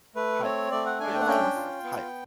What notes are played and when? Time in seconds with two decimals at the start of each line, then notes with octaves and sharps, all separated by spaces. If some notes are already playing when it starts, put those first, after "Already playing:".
0.15 A3 B4
0.43 C4 C#5
0.71 A3 D5
0.86 F#5
1.00 D4 G#5
1.14 G5
1.21 F#5
1.27 C#4 G5
1.56 F4
1.84 B3